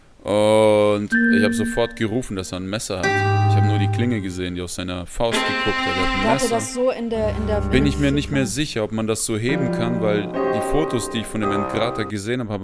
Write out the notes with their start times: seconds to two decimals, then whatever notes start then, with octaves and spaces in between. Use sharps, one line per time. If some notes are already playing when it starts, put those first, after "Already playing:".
1.12 A#3 G6 A6
3.03 G#2 G4
5.31 C4
7.11 C#2 G2
9.49 B1 F3 G3
10.34 C#4 G4 C5 C#5 D#5
11.43 C2 G4 D#6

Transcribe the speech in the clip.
Und ich habe sofort gerufen, dass er ein Messer hat. Ich habe nur die Klinge gesehen, die aus seiner Faust geguckt hat. Er hat ein Der hatte Messer. das so in der, in der in Bin ich mir nicht mehr sicher, ob man das so heben kann, weil die Fotos, die ich von dem Entgrater gesehen habe, haben